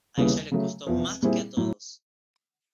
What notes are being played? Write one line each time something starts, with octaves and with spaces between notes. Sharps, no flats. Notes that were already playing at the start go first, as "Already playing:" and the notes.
D#2 C#3 E3 G3 B3
C#3 F#3 A3
F1 E2 C3 F3
A#2 G3 C4 E4 G#4
A2 F#3